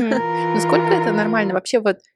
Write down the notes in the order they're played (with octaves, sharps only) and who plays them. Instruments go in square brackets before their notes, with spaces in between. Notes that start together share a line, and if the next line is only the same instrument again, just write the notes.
[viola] E3 F4 [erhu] A#4